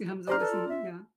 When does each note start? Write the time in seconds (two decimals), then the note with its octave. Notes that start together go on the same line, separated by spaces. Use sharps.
0.27 G4 C5 D5 A#5 F6
0.40 A4 B4
0.51 F4
0.69 E5